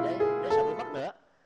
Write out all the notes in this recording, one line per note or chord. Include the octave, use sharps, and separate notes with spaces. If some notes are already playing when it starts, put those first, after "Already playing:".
Already playing: B2 G#3 E4 F4
G#4
A4